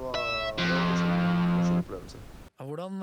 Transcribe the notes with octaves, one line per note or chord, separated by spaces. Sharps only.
E5
F2